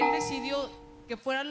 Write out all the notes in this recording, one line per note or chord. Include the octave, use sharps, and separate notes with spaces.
D4 A#4 F#5 A5 A#5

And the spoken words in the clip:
él decidió que fueran